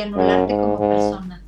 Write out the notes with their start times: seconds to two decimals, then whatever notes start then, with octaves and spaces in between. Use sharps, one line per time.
0.16 F#2
0.47 G#2
0.78 G#2